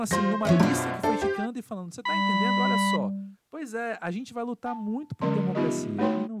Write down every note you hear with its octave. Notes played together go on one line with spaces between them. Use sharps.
G3 F4 C5 A#6
F3 B3 C#4 C#5 E5
F#2 B2 D4 F4 C5
D4 A4 C5
G4
G3 B5
A5
D3 F3 F#3 G#3 C#4 C6
G3 B3 D#4 F4 G4 D#5
A3 D#4 F#4 C#5 G5 C6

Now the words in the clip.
assim, numa lista que foi ticando e falando: você tá entendendo? Olha só. Pois é, a gente vai lutar muito por democracia e não